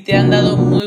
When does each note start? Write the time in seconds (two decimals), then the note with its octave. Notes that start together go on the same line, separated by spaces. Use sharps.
0.11 C3 F3 A#3 D4 F#4
0.57 C3 F3 A#3 D4 F#4